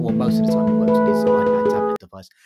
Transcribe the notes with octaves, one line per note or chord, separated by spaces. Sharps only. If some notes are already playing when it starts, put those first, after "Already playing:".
Already playing: E3
A3
A3
B4
A3
B4
G#4
B4
B4
G#4